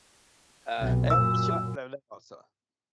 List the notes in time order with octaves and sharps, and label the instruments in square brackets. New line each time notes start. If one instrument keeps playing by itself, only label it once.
[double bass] B1 C3
[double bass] F#2 A#2 [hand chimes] E6